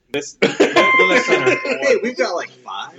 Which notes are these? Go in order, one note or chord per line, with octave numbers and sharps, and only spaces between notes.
C6 C7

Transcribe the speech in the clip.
This, the, the listener. Hey, we've got like five.